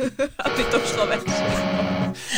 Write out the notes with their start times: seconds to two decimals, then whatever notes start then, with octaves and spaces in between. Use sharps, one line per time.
0.47 F#4 A#4 B4
1.27 F#3 G3 C#4 F#4 C#5 D#5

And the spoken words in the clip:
aby to šlo ve všechno.